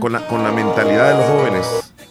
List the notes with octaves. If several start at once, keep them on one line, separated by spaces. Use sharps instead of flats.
D#4
C#4
B3
G#3 A#3
F4
A#2
F#4
G#3 G#4
B4
G#3 G#4
A#4
A#2 C#5
A#2 B4
A#2 B4